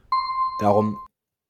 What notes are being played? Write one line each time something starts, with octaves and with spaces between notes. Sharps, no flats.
C6